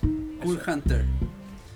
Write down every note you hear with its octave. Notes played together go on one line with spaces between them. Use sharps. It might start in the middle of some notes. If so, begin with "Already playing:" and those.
D#4
C2
G3